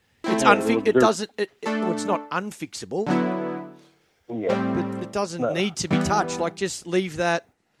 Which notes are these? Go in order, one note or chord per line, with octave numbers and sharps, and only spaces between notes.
A3 C4 E4
A3 D4 A4
D3 F#3 B3 E4
A2 G3 C4
E3 G3 B3